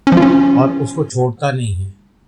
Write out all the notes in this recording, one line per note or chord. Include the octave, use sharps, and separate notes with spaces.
C#4
F3
F4
C#4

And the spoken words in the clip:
और उसको छोड़ता नहीं है,